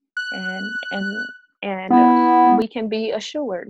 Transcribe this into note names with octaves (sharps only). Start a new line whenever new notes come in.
F#6
B3 E4